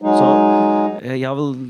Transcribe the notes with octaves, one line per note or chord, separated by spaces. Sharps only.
F#3 G#3 D#4